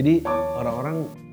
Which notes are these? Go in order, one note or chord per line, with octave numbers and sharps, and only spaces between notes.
C#5 A5 D6